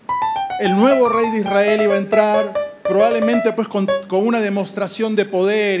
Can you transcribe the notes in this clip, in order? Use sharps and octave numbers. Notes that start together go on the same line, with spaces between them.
B5
A5
G5
F#5
G5
G5
E5
D6
C#6
A5
G5
E5
E5
C#5
E5
C#5
D5
D5
C#5
D5
D5
E5
C#5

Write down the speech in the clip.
El nuevo rey de Israel iba a entrar probablemente pues con, una demostración de poder